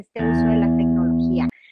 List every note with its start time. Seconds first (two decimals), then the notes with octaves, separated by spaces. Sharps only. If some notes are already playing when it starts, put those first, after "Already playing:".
0.19 E2